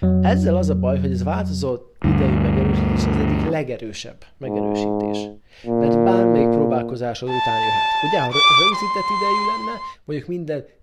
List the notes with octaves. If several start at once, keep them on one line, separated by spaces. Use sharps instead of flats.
F2 F#3
D2 G2
G#2
A#2
A5
D6
C6